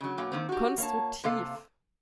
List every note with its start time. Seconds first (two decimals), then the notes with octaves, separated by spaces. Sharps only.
0.01 C#3 F#3
0.17 B2 F#3 A#3 G5
0.32 D#3 A#3 C4
0.49 F#4 G4
0.78 A#3 C#5 A5
1.24 C3 A#3 A4 F5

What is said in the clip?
Konstruktiv